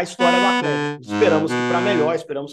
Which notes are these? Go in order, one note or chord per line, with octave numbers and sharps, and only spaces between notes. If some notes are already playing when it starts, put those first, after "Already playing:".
B3
D3
G#2
B2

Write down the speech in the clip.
a história do Atlético. Esperamos que para melhor, esperamos